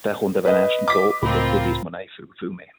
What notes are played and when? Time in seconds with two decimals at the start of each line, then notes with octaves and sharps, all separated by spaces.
0.45 B4 D#5
0.88 D6 B6
1.23 C#2 A2 C4 F4 A#4 B5